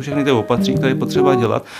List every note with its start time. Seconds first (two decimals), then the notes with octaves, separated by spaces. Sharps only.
0.12 D#5
0.58 G3
0.75 D#3
1.16 F#4